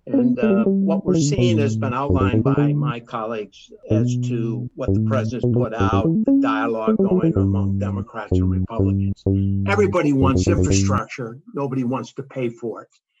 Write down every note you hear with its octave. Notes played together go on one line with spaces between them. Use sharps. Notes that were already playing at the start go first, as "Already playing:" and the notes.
C#4
B3
A3
G3
A3
G3
F#3
E3
C#3
D3
B2
A2
F#2
G2
A2
C#3
D3
A2
B2
G2
A2
B2
A2
B2
G2
G2
E3
A3
C#4
A3
G3
F#3
E3
G2
F#2
G2
G2
F#2
F#2
G2
F#2
G2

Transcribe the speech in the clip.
And uh, what we're seeing has been outlined by my colleagues as to what the president's put out, the dialogue going among Democrats and Republicans. Everybody wants infrastructure, nobody wants to pay for it.